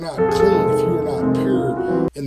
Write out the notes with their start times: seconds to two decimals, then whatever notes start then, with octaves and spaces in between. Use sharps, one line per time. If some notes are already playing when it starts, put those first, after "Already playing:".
0.18 F2 A4
0.29 G#4
0.40 A4
0.52 C3 D#3 G#3 C4
0.86 F2
1.19 C3 D#3 G#3 C4
1.54 C#3 F4
1.77 F#4
1.88 E3 G3 C4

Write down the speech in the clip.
not clean, if you were not pure in